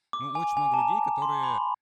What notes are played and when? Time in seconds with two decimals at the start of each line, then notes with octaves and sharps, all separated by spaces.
0.13 D6
0.35 G#5
0.57 G#5
0.74 A5
0.79 A#5
1.22 C6
1.44 B5